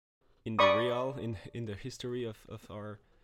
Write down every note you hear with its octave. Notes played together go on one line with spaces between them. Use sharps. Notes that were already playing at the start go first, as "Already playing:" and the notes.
D5 B5 C#6 D#6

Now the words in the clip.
in the real in in the history of of our